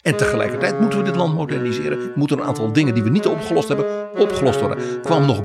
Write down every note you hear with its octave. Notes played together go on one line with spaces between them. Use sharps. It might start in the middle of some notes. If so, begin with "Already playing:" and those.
G#3
B2
C#3
B2
D3
F#3
G#3
A3
G#3
F#3
G#3
F#3
C#3
B2
C#3